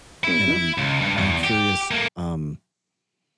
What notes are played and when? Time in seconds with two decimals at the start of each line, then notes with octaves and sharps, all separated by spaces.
0.24 E4
0.78 C#2
1.01 G2
1.18 E2
1.44 G4
1.91 A3 A#3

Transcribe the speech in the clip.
mm-hmm. and I'm I'm curious. Um,